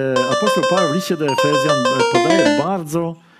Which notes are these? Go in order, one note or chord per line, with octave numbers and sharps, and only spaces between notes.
C5 C6
D5 D6
C5 C6
C5 C6
D5 D6
A#5
C5 C6
C5 C6
D5 D6
C5 C6
A#4 A#5
F4 F5
E4 E5
C5
D4 D5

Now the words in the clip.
e, apostoł Paweł w liście do Efezjan e, podaje bardzo